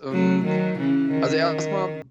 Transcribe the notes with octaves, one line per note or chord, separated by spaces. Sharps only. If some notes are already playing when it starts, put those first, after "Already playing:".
F#3 A3
D#3 F#3
C#3 E3
D#3